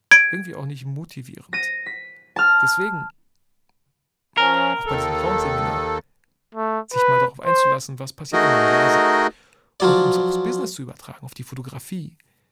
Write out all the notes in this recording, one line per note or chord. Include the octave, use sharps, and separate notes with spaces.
G#6 D7
A#6 D#7
B6
A5 F6
F3 C#4 A#4
D#2 D#3 A4
A3
B4
C5
A3 D#4 F#4 G#4 A#4 D#5
F3 F#3 D5